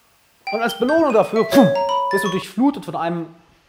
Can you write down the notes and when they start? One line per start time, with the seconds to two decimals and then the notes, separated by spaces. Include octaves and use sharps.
0.47 G5
0.69 G7
0.89 G6
1.10 D#7
1.36 E5
1.52 C#5
1.75 A#5
1.89 B5
2.11 A6
2.26 C#6